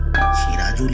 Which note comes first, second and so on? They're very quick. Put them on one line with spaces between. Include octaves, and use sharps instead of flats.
G#6 G5 D6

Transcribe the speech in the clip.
সিরাজুল